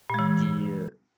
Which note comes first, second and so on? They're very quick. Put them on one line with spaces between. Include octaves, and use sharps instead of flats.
A#2 G#3 E3